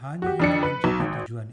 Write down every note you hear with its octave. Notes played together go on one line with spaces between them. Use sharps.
F#4 G4
F2 D4 C#7
B4
B1
G#1